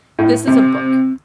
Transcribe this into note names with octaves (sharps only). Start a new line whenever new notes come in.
A2
C3